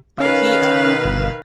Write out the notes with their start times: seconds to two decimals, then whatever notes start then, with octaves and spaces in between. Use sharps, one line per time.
0.20 D#3 C#4 B4 F5
1.05 G1